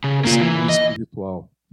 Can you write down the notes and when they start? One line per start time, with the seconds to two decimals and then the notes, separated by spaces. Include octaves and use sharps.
0.04 C#3
0.25 A#3 F4
0.41 E3
0.69 D#5